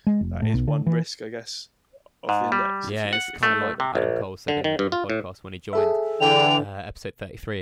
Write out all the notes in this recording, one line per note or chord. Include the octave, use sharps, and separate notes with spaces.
G#3
F1
A2
B1
D3
E3
G#2
G3
F#5
A3
C3
A#1
D3
D#3
G2
F4
A2
G#4 A4 E5
D3 E3 G5 F7